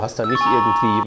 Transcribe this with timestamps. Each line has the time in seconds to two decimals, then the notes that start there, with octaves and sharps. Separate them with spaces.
0.24 E6
0.30 A6
0.35 C#6
0.41 G#5
0.46 A#5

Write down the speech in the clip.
hast da nicht irgendwie,